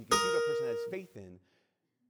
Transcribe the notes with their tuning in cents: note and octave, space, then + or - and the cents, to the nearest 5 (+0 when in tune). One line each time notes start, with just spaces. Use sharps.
A#4 +10 D#6 +0